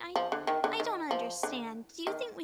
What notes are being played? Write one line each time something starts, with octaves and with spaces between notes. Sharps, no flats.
F3
D3
D#3
D3
D#3
F3
D3
D#3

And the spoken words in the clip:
I I don't understand. Do you think we